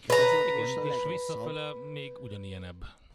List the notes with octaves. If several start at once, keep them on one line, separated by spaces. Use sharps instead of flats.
B4 A#5